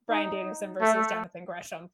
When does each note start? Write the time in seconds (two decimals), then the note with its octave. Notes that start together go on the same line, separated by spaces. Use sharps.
0.10 D#4
0.81 A3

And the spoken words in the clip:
Bryan Danielson versus Jonathan Gresham.